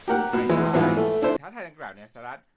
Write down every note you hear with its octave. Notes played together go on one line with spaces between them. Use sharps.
G4 A#4 F#5
B2
E3 G#3
G#2 B2 E3 B3 E4 F4
A3
D4 E4 A4 C5